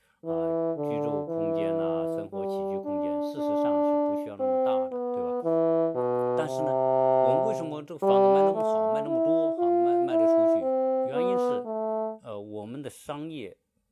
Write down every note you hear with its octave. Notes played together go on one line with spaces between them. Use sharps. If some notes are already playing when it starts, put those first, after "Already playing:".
E3
D3
E3
G3
D4
D4
C4
B3
E3
B2
C3
G3
A3
E4
F4
E4
C4
B3
A3